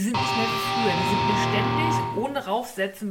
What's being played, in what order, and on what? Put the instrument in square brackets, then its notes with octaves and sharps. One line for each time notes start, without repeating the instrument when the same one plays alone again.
[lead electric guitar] A#2 G4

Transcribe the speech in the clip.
sind nicht mehr wie früher. Die sind mir ständig ohne Raufsetzen